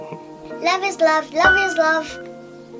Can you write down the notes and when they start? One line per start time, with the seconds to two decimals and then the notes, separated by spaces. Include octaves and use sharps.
1.45 F#6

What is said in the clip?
love is love, love is love.